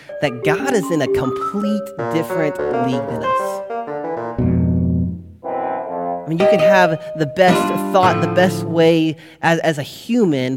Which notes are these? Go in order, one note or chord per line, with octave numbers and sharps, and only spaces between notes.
D5
A4
G4
C#4
C6
G4
D#6
E6
C#5
A#2
F#3
D2
A#3
C#3
D#2
C5
G3
A#3
D3
E3
A#2
F2 G#2 B2
F#2 B2 E3 C4 B4
F2
G4 D#5
D#5
G3 D4 F4
A2 D3 F3